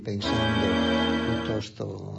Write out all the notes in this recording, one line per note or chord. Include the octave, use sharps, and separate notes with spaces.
E2 A#3 C#4 D4 E4 G6